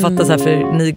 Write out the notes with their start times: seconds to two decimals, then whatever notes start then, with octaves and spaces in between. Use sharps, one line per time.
0.17 C#3 F4
0.41 F4
0.64 F#4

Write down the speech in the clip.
Mm. fattar så här, för ni,